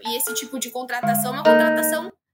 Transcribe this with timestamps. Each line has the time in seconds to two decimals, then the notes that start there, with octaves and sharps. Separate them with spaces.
0.05 A5
0.27 A4
1.03 D3 G#3 F5
1.45 A#3 D#4 A4 A#4